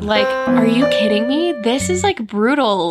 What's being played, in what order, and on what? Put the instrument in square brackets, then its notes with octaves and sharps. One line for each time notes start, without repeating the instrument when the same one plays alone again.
[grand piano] C4
[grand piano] E3 [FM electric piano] B3 C5
[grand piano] D5
[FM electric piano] F#2 C#7